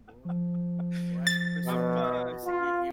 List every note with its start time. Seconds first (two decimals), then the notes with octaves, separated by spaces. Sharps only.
0.25 F3
1.27 A6
1.65 B2
2.44 F4